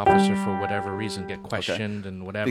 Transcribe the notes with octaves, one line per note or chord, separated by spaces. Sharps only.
G3 G4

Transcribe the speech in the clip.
officer for whatever reason, get questioned and whatever.